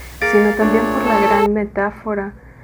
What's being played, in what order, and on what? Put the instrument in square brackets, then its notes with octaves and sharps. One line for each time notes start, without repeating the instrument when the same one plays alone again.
[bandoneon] A#3 F5 [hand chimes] G#4 A6 [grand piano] D7
[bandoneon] A#2 C#5 [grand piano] A3 D4
[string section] A4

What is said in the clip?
sino también por la gran metáfora